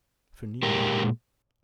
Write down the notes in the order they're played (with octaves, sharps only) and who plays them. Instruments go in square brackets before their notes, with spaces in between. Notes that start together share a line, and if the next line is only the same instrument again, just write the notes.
[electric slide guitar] A#2 G#3 G4 A#4